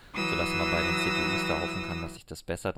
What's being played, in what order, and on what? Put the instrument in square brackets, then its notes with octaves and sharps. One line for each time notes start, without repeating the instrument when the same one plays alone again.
[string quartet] E3 F#3 D#6 E6 A#6